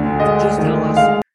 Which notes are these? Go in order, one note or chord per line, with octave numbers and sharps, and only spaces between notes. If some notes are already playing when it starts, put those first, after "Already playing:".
Already playing: D2 D3
G#3 D#5
D#3
G#3 F5